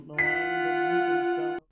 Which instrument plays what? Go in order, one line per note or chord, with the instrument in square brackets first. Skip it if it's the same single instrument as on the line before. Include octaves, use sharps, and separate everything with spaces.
[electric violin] F4 F#5 [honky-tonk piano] B6